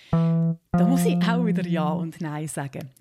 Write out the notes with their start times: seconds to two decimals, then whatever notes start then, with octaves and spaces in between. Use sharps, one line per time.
0.13 E3
0.74 F3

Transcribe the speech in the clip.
Da muss ich auch wieder Ja und Nein sagen.